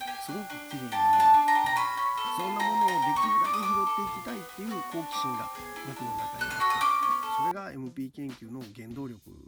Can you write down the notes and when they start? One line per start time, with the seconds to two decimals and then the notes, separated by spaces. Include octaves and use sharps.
0.01 G5
0.07 G4 G#5
0.28 D4
0.50 D4
0.71 G4
0.92 G4 A5
1.13 D4
1.20 A5
1.34 D4
1.48 A#5
1.55 G4
1.66 A#5
1.76 C#4 B5
1.97 C#4
2.17 A4
2.39 F4
2.59 C4 A#5
2.81 C4
2.88 A#5
3.02 G4
3.16 C#6
3.23 D#4
3.44 D4 D6
3.53 D#6
3.63 D4 D6
3.87 A4
4.07 F4
4.28 B3
4.49 B3
4.71 F#4
4.91 D4
5.12 C4 D6
5.34 C4
5.55 G#4
5.76 E4
5.96 D4
6.18 D4
6.39 A4 F#6
6.50 F6
6.60 F#4 E6
6.70 D#6
6.81 C#4 D6
7.03 C#4
7.23 A4